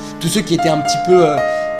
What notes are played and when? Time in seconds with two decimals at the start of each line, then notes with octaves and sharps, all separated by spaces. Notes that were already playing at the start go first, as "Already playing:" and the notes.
Already playing: D3 G#3 D4
0.59 F5
0.85 F5
1.12 F5
1.37 D#5